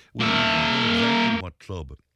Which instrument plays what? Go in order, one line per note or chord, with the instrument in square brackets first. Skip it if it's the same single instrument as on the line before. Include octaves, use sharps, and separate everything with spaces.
[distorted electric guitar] A#3 E5